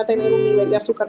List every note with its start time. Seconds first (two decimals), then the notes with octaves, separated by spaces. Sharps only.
0.12 B3
0.17 C3 C4 G4